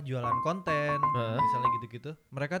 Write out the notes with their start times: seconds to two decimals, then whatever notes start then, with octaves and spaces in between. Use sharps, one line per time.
0.24 C#6
0.32 C6
0.67 C#6
0.89 C#6
1.03 C6
1.39 B5
1.65 C6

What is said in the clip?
jualan konten, Hah? misalnya gitu-gitu. Mereka